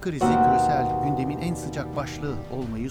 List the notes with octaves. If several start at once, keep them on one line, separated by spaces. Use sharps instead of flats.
D#2 B2 C4 F#4 F#5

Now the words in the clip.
krizi küresel gündemin en sıcak başlığı olmayı